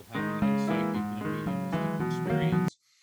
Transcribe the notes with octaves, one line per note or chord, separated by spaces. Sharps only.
D#3 G#3 D#4
C#3 G#3
E3 A#3 E4
G#2
D#3 G#3
C#3 F#3
D#3 E3 G#3
B2 E3
D#3 F#3 A#3
E3
B2 F#3